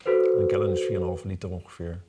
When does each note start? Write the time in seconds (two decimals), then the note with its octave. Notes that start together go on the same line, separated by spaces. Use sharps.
0.06 F#4 A4 B4 C5